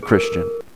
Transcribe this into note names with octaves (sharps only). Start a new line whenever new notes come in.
G#4
A#4
A4